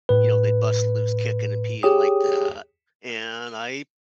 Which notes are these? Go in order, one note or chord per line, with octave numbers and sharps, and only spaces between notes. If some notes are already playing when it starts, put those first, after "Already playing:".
A2 B4
G4 G#4 C#5 G5 D#6